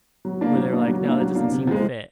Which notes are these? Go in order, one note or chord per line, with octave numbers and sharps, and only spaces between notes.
F#3
A#3 D4
F#3
A#3 D4
F#3
A#3 D4
F#3
A#3 D4
C3
F3 G#3